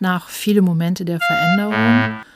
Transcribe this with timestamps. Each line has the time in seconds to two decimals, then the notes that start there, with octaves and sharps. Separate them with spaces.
1.20 F5
1.70 A2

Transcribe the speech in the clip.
nach viele Momente der Veränderung,